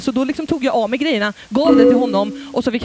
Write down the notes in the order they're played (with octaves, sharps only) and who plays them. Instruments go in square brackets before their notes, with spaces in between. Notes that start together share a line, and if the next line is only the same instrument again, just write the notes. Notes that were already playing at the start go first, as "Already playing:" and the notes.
[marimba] C#4 D#4 B4